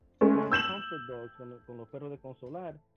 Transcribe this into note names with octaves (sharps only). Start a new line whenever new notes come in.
G#3 A3 C#4
E6 G6 E7 F#7